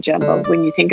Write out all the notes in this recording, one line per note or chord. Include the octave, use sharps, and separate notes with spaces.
D3
D5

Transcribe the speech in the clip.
jumbo when you think